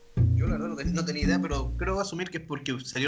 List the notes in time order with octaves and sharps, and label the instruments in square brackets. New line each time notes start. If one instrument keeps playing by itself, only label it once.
[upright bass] F2 A#2
A3 D4
F3
F#3 C#4
A#1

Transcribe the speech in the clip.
Yo la verdad no, ten- no tenía idea, pero creo asumir que es porque sería